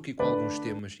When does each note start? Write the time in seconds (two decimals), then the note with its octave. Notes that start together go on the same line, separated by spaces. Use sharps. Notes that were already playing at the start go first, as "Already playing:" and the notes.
0.19 D3 A3 D4 B4 D5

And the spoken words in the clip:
aqui com alguns temas